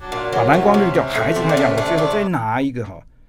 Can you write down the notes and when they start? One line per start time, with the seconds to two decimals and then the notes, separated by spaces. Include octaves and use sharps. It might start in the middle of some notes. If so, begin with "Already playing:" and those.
Already playing: F#3 D4
0.12 A#2
0.33 F#3
0.53 C3 C#4
0.74 C3
0.95 C3
1.15 A3
1.35 C3 C4
1.49 D4
1.57 C3 C#4
1.78 A3 D4
1.98 C3 D4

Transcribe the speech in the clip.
把蓝光滤掉还是太亮，我最后再拿一个哈，